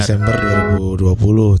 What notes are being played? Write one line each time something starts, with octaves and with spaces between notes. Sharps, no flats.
F#4 B4 E5
G#3